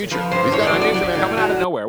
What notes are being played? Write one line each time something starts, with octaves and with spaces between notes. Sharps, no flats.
F3 B4
G2 C5
A2 C#5
D5
F#3
D5
F#3
A2
F#3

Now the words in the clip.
future. He's got you know a what I mean? future, man. Coming out of nowhere.